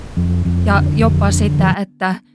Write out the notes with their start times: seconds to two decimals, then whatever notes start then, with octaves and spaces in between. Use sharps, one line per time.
0.17 F2
0.45 F2
0.74 D3
1.01 F2
1.30 D3
1.59 F3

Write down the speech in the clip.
ja jopa sitä, että